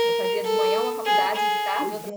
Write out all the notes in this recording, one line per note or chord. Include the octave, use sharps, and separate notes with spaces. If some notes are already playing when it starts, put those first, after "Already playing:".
Already playing: A#4
A4
G#4
G#4